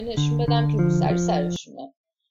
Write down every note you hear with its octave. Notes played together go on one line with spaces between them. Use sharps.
D3
D3
F3
F3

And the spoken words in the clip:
نشون بدم که روسری سرشونه.